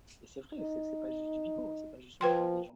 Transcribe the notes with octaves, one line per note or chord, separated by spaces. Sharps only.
D#4
F3 B4 G5 C6